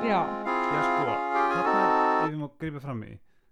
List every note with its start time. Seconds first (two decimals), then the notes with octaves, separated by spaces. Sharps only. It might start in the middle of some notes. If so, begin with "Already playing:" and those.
Already playing: G#3 C4 F4
0.45 C4 E4 F4 G#4 F5
1.06 C#4 F4 G#4
1.34 G4 G5
1.50 G#4 G#5
1.64 C4 D#4 F#4 A4 A5